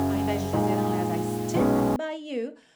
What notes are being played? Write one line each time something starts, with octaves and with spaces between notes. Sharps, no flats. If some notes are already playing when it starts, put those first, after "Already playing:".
Already playing: F#1 F#2 C#3 F#3
A#2 G#3 D#4
B1 B2 G#3 C#4